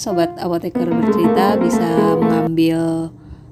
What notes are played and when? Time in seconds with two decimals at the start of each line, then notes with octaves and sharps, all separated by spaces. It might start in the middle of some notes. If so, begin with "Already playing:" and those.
0.11 F4
0.75 B3
0.91 A#3
1.03 A3
1.08 G#3
1.24 A3 A#3
1.36 G#3
1.48 A3 C4
1.61 A#3
1.73 A3 A#3
1.89 A#3
1.97 G#3
2.05 B3
2.21 A3 A#3